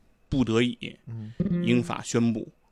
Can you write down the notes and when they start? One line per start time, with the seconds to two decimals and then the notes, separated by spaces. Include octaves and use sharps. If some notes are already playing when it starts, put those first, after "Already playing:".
1.40 F3
1.45 G3
1.50 F3